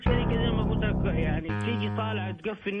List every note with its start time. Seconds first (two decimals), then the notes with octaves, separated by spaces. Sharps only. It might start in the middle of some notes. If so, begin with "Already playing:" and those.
0.06 D#1 B1
1.49 G#2